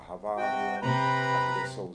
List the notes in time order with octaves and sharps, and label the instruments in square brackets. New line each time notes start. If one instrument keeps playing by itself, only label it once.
[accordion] C3 F#4 G5
[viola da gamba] C3 [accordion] B4 A#5 B5